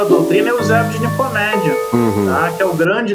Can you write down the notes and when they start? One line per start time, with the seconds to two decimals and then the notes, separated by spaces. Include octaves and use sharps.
0.09 C#4 E4 F#4 G#4 D5
0.58 G#2 D#3 D5 C#6 A6
1.52 A4 B4 A5 D#6 C#7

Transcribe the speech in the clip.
a doutrina é o Zébio de Nicomédia, uhum. tá? que é o grande